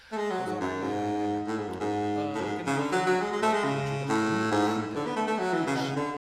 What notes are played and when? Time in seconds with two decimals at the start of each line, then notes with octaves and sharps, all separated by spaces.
0.12 A3
0.17 G#3
0.31 F#3
0.46 G#2
0.60 F#2
0.82 G#2
1.47 A2
1.58 G#2
1.69 F#2
1.80 G#2
2.34 A2
2.40 F#2
2.45 G#2
2.66 C#3
2.78 D3
2.92 F#3
3.06 F#3
3.21 G#3
3.32 G#3
3.42 A3
3.53 G#3
3.64 C#3
4.08 A2
4.51 G#2
4.66 A2
4.95 D3
5.06 B3
5.16 A3
5.27 A3
5.39 F#3
5.53 E3
5.67 C#3
5.76 B2
5.82 C#3
5.96 D3